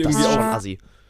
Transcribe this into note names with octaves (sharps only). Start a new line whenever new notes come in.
A3